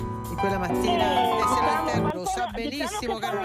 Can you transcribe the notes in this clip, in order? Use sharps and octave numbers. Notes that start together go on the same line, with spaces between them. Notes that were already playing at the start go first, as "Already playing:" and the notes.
Already playing: A2 F#3 B3 B5
G5 B5
G2 F#3 B3
F#5 A5
F#5 A5
A5 C6
B5 D#6
A5 C6
G5 B5
A2 E3 G3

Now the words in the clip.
di quella mattina Eh, e se diciamo, lo qualcosa- sa benissimo diciamo che che non